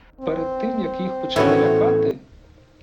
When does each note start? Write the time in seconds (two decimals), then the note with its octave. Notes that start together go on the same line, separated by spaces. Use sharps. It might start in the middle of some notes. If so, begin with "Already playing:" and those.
0.21 C4
1.36 A2 E3 B3 C#4 F#4 C#5 E5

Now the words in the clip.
Перед тим як їх почали лякати,